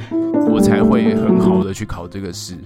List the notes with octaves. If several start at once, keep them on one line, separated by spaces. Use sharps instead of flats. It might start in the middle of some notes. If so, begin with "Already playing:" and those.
E4
D4
A3
G3
A3
A3
F#3
F#3